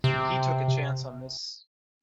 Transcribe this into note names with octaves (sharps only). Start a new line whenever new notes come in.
C3